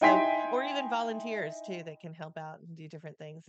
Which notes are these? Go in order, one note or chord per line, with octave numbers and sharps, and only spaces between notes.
D#4 E4 G5 G#5 C6 B6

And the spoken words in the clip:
So, or even volunteers too that can help out and do different things.